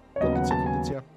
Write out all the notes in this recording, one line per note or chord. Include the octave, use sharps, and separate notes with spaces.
C#5
D#2 C#3 F#3 B3 D#5
F#5
A5
G#5